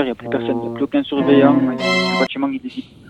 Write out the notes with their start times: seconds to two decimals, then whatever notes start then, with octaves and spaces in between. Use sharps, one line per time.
0.22 A#2
1.17 C3 E3 C#4
1.81 F#3 E5 C6